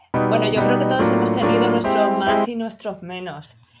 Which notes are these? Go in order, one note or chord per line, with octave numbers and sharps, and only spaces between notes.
B2 G3 B3 D#4
B2 G3 B3 D#4
A2 F#3 A#3 D4 F4
A2 F#3 A#3 D4 F4
G#3 C4 E4 G4
G#3 C4 E4 G4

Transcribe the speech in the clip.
Bueno, yo creo que todos hemos tenido nuestros más y nuestros menos.